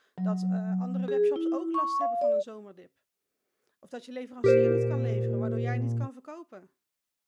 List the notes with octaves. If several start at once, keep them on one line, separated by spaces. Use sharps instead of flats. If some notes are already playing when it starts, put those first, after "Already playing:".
F#3
G#4
E4
C#6
F5
D5
A#2 G4 A#4 C5